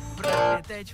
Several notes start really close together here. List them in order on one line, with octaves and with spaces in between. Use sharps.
D4 F#3 A#2 F3